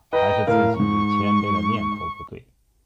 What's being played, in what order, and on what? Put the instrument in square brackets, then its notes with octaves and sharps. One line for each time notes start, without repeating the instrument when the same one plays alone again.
[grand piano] B4 A#5 [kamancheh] D#5 G5
[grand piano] A2 A#4 [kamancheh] F5
[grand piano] G#2 [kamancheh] C#6